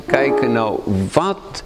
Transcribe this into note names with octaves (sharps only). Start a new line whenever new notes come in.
F4
G#4
D4
G#4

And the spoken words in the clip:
kijken nou wat